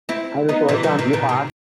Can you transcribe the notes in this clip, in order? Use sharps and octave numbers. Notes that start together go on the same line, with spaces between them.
C4 E4
B3 D#4
C3 E3
D#3 F#3
C3 E3
B2 D#3
C3